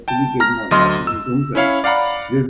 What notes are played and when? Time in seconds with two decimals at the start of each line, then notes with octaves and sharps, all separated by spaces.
0.08 G5 A5
0.40 A#5 F6 A#6
0.71 D2 F#3 D#5 C6 F6
1.07 E6
1.55 C#4 E4 C#5 F5 B5
1.84 D5 F5 F#5 A#5 B5